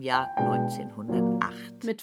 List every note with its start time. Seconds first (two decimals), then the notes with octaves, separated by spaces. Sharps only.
0.14 G5
0.37 B2 G#3 B3 D4 G5
1.08 A#2 F#3 A#3